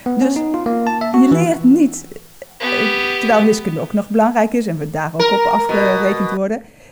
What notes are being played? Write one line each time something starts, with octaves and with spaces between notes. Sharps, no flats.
B3
C#4
D#4
F4
A#3
A5
E5
F#4
E3
B3 G4
A#4
B2